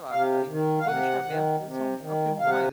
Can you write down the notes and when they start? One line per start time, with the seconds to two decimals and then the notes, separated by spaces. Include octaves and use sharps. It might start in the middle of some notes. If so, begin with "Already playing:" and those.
0.11 C3 F5
0.49 D#3
0.79 F5
0.87 C3 F#5
1.25 D#3
1.64 C3
2.01 D#3
2.39 C3 F5
2.50 F#5